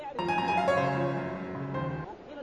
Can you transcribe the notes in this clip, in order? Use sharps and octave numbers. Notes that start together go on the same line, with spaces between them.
F3 A#5
G#5
F#2 A#5
G#5
F#2 F5
C#5
C#3 C5
F3
F#2
F#2
C#3
D#2 C5